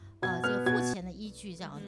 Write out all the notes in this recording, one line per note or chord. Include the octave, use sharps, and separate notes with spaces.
B2 G#6
B3 F6
B2 G#6